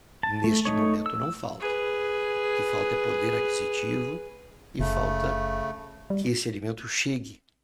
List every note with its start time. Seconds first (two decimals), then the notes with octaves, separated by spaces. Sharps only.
0.23 A5
0.44 A3
0.65 A3 D#4 C#5
1.06 E6
1.60 G#4 B4
4.80 F#1 C#3 A3
6.10 G3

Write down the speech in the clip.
neste momento não falta. O que falta é poder aquisitivo e falta que esse alimento chegue